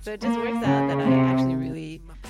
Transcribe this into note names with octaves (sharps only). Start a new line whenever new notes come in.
A#3
C#3
C3